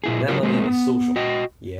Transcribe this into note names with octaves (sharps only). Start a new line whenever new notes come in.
A#2 E4 G#4
C#3 F#3 D4 F4 G4 A#4
G#3 A#3 C4 G#4
B3
F#4 D#5 G5